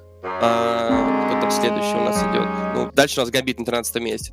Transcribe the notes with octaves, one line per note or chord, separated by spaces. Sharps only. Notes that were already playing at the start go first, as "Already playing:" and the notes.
F#2
F#2 D3 G#3 C4
F#3 C#4 D#4 G4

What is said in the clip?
А, кто там следующий у нас идет? Ну, дальше у нас Gambit на 13 месте.